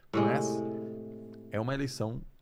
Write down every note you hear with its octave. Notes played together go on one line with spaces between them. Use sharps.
A2 C3 G#3